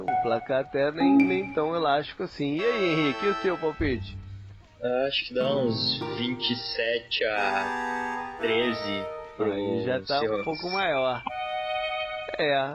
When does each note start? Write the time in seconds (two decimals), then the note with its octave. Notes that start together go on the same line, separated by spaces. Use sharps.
0.08 F#5
1.00 C#4
1.20 D7
2.59 E4 C#5 E5 G5
3.02 A4
3.79 G2
5.41 C3 D#3 A3
6.01 F4 G4 A#4
7.36 B3 G4 G#4 A5 A#5
8.39 A#3 E4 G4 A4 B4
8.60 A4 A#4 D#5
10.37 D7
11.28 D#5 F#5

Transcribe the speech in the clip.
um placar até nem, nem tão elástico assim. E aí, Henrique, e o teu palpite? Uh, acho que dá uns 27 a 13 pro Aí já tá Seahawks. um pouco maior. É,